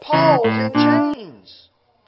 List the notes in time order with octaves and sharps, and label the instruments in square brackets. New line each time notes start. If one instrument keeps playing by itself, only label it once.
[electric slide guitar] C#3 E3
A2
[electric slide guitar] A#2 [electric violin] D4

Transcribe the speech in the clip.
Paul's in chains.